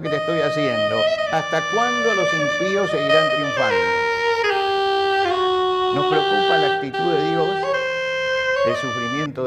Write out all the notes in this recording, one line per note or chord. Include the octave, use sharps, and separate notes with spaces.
D#5
E5
D#5
D5
D#5
D#5
D#5
D5
C5
A#4
G#4
G4
F4
F#4
G4
G4
C#5
C5
C#5
D#5
D5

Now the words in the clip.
que te estoy haciendo? ¿Hasta cuándo los impíos seguirán triunfando? Nos preocupa la actitud de Dios, el sufrimiento